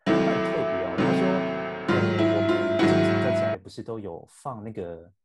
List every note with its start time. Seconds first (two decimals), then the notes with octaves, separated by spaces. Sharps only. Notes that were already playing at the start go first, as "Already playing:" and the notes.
0.06 C2 C3 D#3 F#3 A3 E4
0.98 C2 C3 D#3 F#3 A3
1.88 G#2 D#3 F#3 F4
2.19 E4
2.49 F4
2.79 G#2 D#3 F#3 E4 F#4